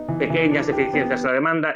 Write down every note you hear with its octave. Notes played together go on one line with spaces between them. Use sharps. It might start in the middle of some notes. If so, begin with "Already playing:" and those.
Already playing: B3 D#4
E3
E3
D4
G4
B3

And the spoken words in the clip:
pequeñas deficiencias en la demanda.